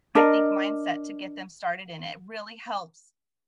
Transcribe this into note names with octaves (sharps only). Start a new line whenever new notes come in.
D4 A#4 D#5